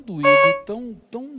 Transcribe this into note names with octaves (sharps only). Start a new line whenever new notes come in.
C#5